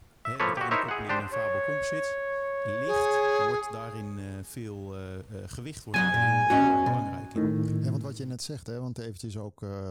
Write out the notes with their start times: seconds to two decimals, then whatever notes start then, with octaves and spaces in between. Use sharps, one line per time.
0.25 E5
0.40 F3 A#3 A4 B4 C#5
0.57 F#4 G4
0.71 D#4 E4 A#4 C5 C#5 E5
0.89 G#4 F#5
1.09 D4 G4 C5
1.32 C#5
2.87 G#4
5.94 C2 F#3 D#5 G#5
6.14 A#2
6.50 E2 C#4 F#4 D#5
6.86 B2
7.36 A2 D#3